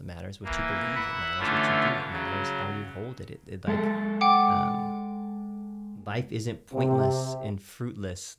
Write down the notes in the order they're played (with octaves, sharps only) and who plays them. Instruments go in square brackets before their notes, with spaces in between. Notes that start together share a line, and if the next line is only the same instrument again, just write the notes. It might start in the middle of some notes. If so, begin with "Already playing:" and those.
[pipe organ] E3 A#3
E5 F#5 B5
D3 E3 A3 C#4 D4 F4
C#3 F#3
[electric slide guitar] G#3 A4
[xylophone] F#5 G5 D6
[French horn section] C3